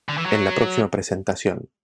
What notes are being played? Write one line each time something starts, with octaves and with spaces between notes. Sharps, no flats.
D3
E3
F#3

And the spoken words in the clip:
en la próxima presentación.